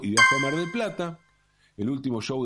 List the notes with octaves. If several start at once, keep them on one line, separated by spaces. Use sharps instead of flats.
C6 G6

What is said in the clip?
y viajó a Mar del Plata. El último show